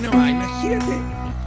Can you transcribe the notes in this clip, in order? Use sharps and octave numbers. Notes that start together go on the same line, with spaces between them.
B3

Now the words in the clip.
nomás. Imagínate.